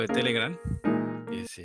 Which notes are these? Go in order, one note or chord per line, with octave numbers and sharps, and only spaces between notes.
A#3 C#4 G#4 A#4 F5
A#2 E3 G#3 D#4 A#4
A#3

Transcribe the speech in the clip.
de Telegram que se